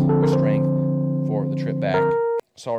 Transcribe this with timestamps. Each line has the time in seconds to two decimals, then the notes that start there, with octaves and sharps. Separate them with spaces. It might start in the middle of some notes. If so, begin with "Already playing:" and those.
Already playing: D3 F3 C4
0.09 A4
0.23 A#4
0.33 C5
1.94 A#4